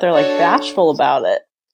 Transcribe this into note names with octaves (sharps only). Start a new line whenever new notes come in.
D4 F#4 A4 C#5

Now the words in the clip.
They're like bashful about it.